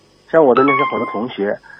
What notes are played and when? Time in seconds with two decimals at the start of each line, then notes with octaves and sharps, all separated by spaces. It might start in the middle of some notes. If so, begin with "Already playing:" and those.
0.57 E6
0.68 C#6
0.79 C6
0.90 C6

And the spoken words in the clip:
像我的那些好多同学，